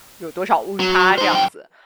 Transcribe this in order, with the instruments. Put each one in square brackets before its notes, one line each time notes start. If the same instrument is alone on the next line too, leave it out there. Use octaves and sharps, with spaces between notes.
[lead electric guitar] F#3
D#4 C5
F#2 G5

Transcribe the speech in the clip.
有多少误差这样子。